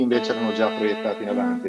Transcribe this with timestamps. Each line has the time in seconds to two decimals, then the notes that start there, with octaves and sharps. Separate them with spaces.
0.11 A3
1.28 B3